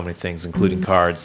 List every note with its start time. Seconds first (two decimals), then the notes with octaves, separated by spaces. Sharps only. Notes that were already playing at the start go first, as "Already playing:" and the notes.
0.55 F#3